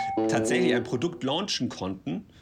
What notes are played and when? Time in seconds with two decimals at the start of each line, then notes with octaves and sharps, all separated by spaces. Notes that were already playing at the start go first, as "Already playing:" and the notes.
Already playing: G5
0.17 A2
0.49 B2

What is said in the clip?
tatsächlich ein Produkt launchen konnten.